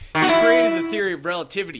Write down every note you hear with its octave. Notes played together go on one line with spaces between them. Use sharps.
D#3
F#4
E4